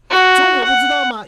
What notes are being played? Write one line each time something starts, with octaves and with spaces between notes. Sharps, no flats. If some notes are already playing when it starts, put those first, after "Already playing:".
F#4
F#5